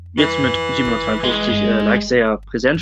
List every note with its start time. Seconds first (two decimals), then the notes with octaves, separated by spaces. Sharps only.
0.18 E3
1.24 G#3